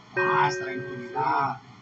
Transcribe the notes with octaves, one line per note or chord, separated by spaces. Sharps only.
F#4 C#5 G6 A#6 D#7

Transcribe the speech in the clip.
paz, tranquilidad.